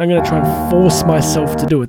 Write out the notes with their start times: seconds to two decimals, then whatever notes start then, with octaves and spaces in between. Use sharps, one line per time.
0.17 D#2
0.42 D#2
0.65 D#3
0.89 D#2
1.13 D#3
1.36 A#3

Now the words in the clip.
I'm going to try and force myself to do it.